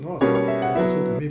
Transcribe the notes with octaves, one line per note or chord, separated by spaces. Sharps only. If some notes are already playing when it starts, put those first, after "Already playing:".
B2 G3 A#3 C#4 C#5
C#5
E5
F#5
F#3 B3 E4 E5